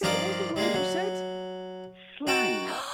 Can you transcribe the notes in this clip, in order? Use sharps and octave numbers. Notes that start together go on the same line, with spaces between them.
G2 F3 D#4 A#4 D5
G3 G#3 A#3
F#3
D#4 F#4 G5 A5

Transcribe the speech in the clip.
What was the word you said? Slang.